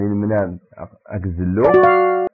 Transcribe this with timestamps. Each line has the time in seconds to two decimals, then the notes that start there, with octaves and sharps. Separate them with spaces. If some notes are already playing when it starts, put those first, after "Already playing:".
1.64 D5
1.74 F#4
1.83 F5